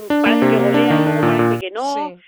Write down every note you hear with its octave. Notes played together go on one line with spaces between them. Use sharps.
D4
A#3
C3
A#3
D4
D#3
D4
A#2
A#2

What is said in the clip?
parece que golea y luego parece que no, Sí.